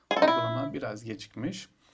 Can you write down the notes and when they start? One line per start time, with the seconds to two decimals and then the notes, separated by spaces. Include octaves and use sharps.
0.11 G#4
0.16 A4
0.22 D#4
0.28 E4